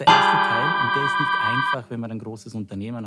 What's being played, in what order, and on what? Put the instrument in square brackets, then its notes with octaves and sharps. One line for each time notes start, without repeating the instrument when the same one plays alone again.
[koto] G3 F4 G#4 [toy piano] A5 [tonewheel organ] B5 D6 G6